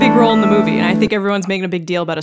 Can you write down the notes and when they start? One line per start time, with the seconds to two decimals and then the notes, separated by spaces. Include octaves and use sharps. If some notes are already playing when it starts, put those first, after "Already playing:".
Already playing: E3 A3 D4
0.29 E5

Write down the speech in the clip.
big role in the movie, and I think everyone's making a big deal about a